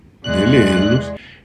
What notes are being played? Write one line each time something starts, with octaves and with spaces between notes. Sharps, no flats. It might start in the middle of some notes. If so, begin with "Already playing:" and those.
E2 G#3 D5 F#6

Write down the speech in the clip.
de leerlos